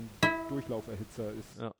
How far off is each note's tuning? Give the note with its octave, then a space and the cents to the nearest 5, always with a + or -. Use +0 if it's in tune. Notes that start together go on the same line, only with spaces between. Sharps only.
E4 +0 E5 -45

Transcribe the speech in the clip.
ein Durchlauferhitzer ist Ja.